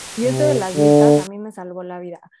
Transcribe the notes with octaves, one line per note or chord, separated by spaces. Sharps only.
C3
D3